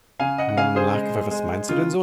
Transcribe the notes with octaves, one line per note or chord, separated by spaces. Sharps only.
C#3 F5 G#5
D#5 F#5
F#5
C#3 F5 G#5
G#4 C5
G#3
G#3
C#3 F4